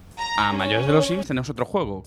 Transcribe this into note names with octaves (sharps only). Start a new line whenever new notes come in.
A#5
C#4